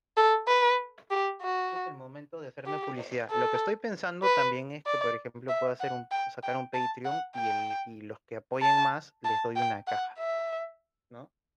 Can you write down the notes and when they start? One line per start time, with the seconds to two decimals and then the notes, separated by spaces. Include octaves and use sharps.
0.17 A4
0.48 B4
1.11 G4
1.42 F#4
2.66 G4
3.30 A4
4.24 B4
4.86 D5
5.49 E5
5.80 F#5
6.11 G5
6.43 G5
6.74 A5
7.05 F#5
7.37 G5
8.62 A5
9.25 A5
9.56 G5
9.87 F#5
10.18 E5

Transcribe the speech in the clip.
Es el momento de hacerme publicidad. Lo que estoy pensando también es que, por ejemplo, puedo hacer un, sacar un Patreon y, el, y los que apoyen más les doy una caja. ¿No?